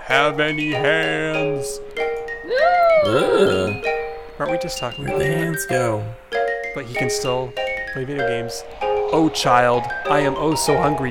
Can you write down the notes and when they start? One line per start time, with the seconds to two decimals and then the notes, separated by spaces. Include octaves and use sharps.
0.10 A#4 D#5 G5 C#7
0.48 C#7
0.61 D#7
0.72 G#4 D#5 G5 F7
0.87 G7
1.03 F7
1.34 G#4 C#5 G5 D#7
1.97 A#4 D#5 G5 C7
2.28 A#6
2.58 C5 F5 A#6
2.74 C7
2.90 C#7
3.05 G7
3.21 G#4 C5 G5
3.47 G7
3.52 F7
3.67 D#7
3.83 A#4 D#5 G5 D#7
4.46 C5 G5
4.76 F7
4.92 F7
5.08 G4 C#5 G5
5.23 A#6
5.39 A#6
5.54 G6
5.69 C5 F5
6.32 A#4 C#5 F5 G#6
6.48 A#6
6.64 C7
6.95 G#4 D#5 G5 C#7
7.25 F7
7.57 C5 D#5 G5 F7
7.67 C#7
7.77 A#6
7.87 G#6
8.19 A#4 C#5 F5 G6
8.81 G#4 C5 G5 G#5
8.97 G5
9.44 C5 G5
9.74 G#5
9.90 G6
10.05 G4 C#5 G5 D#6
10.21 A#5
10.36 C6
10.52 A#5
10.67 A#4 D#5 G5 G#5
10.83 G#5